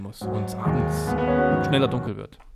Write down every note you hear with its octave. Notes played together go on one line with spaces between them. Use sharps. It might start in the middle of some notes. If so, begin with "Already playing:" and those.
G#2 F#3
D#2 D#3 G#3
D#2 D#3 G#3 B3
B3
C#4
F#4
G#2 D#3 F#3